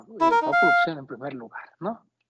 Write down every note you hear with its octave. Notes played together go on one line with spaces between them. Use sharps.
E4
A#4
D#4
F5